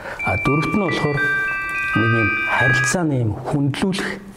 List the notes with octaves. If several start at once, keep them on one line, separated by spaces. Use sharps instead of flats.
D7
D6
B6
G6
E7
D#7
D#6
D7
G6
G#6